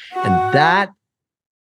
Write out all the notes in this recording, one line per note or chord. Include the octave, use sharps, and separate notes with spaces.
F#4 F#5